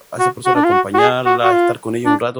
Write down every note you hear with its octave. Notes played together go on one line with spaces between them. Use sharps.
F#4
F#4
D4
F4
F#4
F#4
G#4
F#4
F#4
F4
D4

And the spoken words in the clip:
a esa persona, acompañarla, estar con ella un rato,